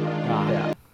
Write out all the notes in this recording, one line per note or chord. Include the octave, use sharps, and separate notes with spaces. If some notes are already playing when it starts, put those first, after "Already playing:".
Already playing: D#3 G#3 D4 F4
D#5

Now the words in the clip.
对吧？对啊，